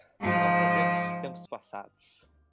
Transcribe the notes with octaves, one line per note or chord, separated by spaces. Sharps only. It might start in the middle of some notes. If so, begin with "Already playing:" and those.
G#2 F3